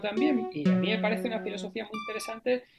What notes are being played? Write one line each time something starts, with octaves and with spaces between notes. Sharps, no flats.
F#4
F#3
D6